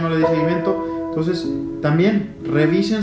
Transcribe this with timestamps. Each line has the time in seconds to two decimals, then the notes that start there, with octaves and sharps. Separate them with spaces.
0.22 E4 B4 E5 B5
1.44 C#3
2.41 E4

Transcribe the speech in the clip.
no le di seguimiento. Entonces, también revisen